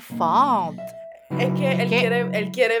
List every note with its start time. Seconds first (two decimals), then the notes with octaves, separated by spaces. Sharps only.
0.10 B1 A#3
0.78 E5
1.30 C#3 F#3 D#4 E4 F#4 B4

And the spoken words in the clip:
fault. Es que, Es él, que- quiere, él quiere